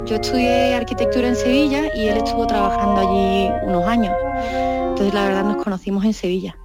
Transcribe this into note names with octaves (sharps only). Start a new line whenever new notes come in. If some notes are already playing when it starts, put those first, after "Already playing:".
Already playing: A#2 G#4
F5
C#5
F#4
G#3 C#5
C#5
G#4
D#5
A#3 C#4
C#4
C6
D#5
D#5
C5
F5
C5
C#4 F5
C4
A#3
C4 F#4
F4
F4
C4
C#4 F4